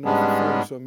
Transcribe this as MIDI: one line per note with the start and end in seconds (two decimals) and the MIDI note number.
0.05 0.62 44
0.05 0.62 55
0.05 0.62 56
0.05 0.62 59
0.05 0.62 61
0.05 0.62 62